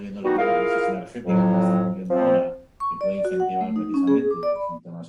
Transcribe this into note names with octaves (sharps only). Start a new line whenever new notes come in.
E3 G3 B3 D#4 F#4
E4 F4 G#4 A#4 F5
F2 A2 F#3
F3 C4
C#6
D5
F#4
F#5
A3
D#4
C#4
G#4
D6
D5
B5